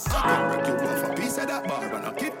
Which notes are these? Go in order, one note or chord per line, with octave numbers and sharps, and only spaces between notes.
A#2 C#3 E3 A3 B4
G4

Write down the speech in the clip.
party I can break you off a piece of that bar and a Kit